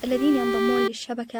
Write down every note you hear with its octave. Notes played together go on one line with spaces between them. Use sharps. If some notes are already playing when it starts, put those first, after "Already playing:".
G4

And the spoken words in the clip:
الذين ينضمون للشبكة